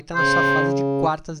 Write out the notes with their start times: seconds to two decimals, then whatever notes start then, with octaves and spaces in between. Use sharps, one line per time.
0.15 C#3 C5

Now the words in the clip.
está na sua fase de quartas